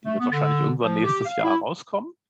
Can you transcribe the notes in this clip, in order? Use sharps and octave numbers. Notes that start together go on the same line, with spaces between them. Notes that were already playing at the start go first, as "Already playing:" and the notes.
A3
B3
D3
F3
G4
F5
E4